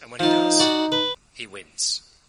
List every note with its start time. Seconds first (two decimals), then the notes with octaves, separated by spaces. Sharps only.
0.20 F3 D#4 F4
0.60 F#4 D5
0.92 B4